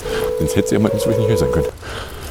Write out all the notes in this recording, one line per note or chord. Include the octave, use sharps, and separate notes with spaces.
A4 B4
C#5
A#4 C5
B4 C#5
A4 B4
A4 B4